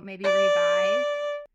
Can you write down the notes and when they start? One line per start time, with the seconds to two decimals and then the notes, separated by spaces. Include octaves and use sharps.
0.24 D5